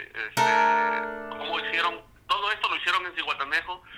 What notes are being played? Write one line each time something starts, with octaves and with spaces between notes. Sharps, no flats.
A3 D4 A#4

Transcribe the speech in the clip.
este, cómo hicieron, todo esto lo hicieron en Cihuatanejo